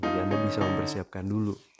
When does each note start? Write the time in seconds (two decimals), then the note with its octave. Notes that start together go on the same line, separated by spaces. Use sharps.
0.03 G2 D#4 F4
0.31 D3 C#4 D#4
0.61 D3 C#4 D#4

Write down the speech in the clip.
Jadi Anda bisa mempersiapkan dulu.